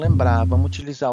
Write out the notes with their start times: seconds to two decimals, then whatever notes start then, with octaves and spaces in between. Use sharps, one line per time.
0.05 F2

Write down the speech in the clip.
lembrar, vamos utilizar